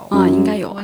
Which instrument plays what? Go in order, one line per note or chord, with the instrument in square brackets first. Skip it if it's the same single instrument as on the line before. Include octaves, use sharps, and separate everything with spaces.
[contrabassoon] F#2